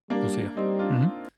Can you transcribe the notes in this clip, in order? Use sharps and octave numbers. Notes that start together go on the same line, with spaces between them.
G3 A#3 D4
G3 C4 D#4
D4 F4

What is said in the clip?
att se. Mm.